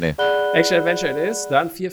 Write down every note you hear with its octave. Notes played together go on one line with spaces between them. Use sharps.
G#4 D5 F#5 B5 F#6 G7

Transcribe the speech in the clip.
nee. Action Adventure it is. Dann vier